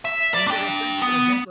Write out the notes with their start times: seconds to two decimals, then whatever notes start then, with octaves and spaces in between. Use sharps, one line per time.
0.05 E5
0.34 D5
0.47 D4 G5
1.02 B3